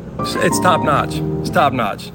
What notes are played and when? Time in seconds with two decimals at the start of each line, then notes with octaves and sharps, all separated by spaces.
0.19 A#1 D6
0.35 C6
0.51 A2 G3 D4 A#5
0.67 A#5
0.83 D#2
1.14 D#3 G3
1.47 A2